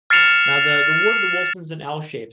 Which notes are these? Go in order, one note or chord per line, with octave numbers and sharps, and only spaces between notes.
F6 A6 C7 C#7 E7 F7